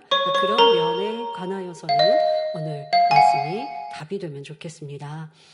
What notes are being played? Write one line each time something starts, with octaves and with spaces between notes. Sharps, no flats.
C#5 C#6
C#5 C#6
A#4 A#5
F5
D#5
F5
G#5
F#5